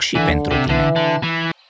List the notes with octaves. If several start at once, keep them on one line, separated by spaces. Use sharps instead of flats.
D3 E3
C3
D3 E3
D3
E3